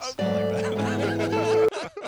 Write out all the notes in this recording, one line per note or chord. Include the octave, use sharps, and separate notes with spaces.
G#2 F#3 A3 D5
G#2 E3 B3 G#4
A2 E3 B3 A4